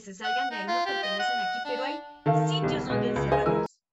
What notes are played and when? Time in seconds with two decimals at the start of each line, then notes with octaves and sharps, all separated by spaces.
0.24 F#5
0.51 D#4
0.68 F4
0.86 G4
1.03 D#5
1.19 F#5
1.65 D4
2.26 D#3 A4 F5
2.62 F#1 B1 G3
2.90 B2 G#3 G#4
3.16 C#2
3.32 G#4 C5 D#5 G#5
3.46 E3 G#3 A#4 G#5 E6